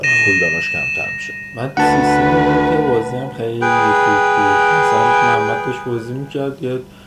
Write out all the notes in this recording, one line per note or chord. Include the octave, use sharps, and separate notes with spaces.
A#6 D#7 E7
D2 B4 F#5 A5
G#4 B4 G5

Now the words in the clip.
کولداناش کمتر میشه بعد سیستم لوت بازی هم خیلی خوب بود مثلا محمد داشت بازی می‌کرد یه